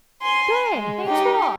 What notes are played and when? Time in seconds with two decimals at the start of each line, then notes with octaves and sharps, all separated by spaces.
0.22 G#5 C6
0.75 G#3
1.06 D#4 G4